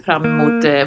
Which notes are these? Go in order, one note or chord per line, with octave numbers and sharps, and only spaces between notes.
A#3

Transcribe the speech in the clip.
fram emot eh,